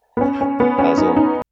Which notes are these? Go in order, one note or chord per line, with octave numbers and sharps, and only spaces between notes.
B3
C#4
C#4
B3
C#4
D#4
D#4